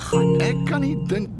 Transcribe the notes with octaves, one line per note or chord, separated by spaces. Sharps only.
C#3 F3 A#4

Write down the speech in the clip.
gaan. Ek kan nie dink